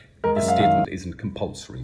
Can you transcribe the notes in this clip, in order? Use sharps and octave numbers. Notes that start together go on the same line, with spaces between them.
G#3 A#4
E5
F#2
F5
D#3 F5